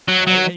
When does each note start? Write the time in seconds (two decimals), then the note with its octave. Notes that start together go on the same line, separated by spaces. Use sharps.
0.08 F#3
0.27 F#3